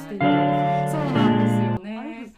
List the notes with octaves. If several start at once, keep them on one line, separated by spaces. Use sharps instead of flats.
D3 F#3 D4 F5
A#2 G#3 D4